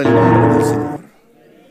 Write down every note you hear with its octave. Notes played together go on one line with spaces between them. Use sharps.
A#2
F#2
E2
A#2
D3